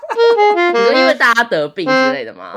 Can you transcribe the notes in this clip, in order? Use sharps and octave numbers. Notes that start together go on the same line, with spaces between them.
A#4
G#4
F4
A#3
C4
C4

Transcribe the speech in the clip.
你说因为大家得病之类的吗？